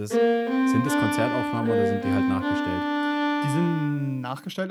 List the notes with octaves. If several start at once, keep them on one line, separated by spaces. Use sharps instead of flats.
A#3
C4
D4
A#3
C4
D4